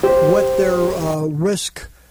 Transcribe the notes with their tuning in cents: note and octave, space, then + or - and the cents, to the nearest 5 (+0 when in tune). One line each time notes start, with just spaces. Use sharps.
G4 +0 C5 +0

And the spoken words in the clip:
what their uh, risk